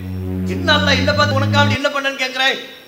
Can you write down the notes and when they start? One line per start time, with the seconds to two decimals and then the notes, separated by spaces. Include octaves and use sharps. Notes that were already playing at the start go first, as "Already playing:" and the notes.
Already playing: F#2
0.46 F#2
1.02 G#2